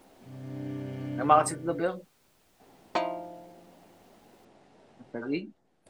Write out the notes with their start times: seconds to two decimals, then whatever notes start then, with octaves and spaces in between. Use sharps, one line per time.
0.24 G2 C3 D4
2.95 F3 D#4 E4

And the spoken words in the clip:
למה רצית לדבר? נטלי?